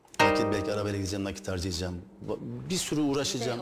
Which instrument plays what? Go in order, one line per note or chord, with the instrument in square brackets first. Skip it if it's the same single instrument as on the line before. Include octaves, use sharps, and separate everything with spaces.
[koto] G3 D#4 A#4 C5 A#5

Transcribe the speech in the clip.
Nakit belki arabayla gideceğim nakit harcayacağım. Bir sürü Bir de uğraşacağım.